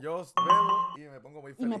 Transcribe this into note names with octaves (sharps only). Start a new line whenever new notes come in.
C#6
C6
C6